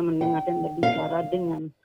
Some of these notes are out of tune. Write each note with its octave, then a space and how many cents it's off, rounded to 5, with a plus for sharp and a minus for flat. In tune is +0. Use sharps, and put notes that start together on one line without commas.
G5 -30
F5 +0